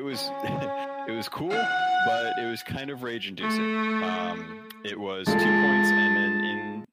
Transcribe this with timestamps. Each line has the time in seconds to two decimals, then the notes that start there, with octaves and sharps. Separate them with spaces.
0.10 C#4
1.50 F#5
3.40 A3
5.27 G#3 F4 A4 A5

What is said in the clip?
was it was cool, but it was kind of rage inducing. Um, it was two points, and then in